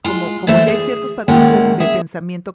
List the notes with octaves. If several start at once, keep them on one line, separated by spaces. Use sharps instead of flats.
G#3 F4
D3 E3 A3 C5 E5
G#4
A2 D#3 G#3 A#3 C#4 F#5
G#4 E5